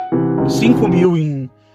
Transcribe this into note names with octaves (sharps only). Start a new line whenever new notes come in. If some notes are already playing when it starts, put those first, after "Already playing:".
Already playing: F#5
C3 E3
C#2
C3 E3